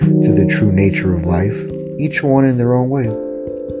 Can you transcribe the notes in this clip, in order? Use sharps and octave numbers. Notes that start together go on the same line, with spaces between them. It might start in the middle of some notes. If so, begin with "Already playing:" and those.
D#3 F#3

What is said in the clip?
to the true nature of life, each one in their own way.